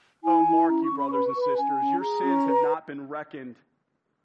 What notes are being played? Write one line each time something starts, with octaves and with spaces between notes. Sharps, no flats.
E4 G#5
E4
C#4 A#5
C#6
C#4
B5
C#6
B4 B5
C#6
B4
B5
C#4 G#5
C#4
G#4 A#5
C#4
B4